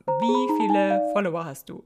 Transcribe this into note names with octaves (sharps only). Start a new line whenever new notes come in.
C5 A#5
A#5
G#4
B5
D#4 A#5
A5
D#4 G#5
D5 F5